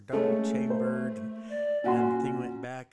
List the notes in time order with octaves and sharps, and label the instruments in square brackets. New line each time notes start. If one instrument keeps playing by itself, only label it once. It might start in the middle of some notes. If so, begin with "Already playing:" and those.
[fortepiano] G#3 C#4 A4 [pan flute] A3
[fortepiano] C5
[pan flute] D5
[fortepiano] A#2 F#4 C6 [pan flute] C#4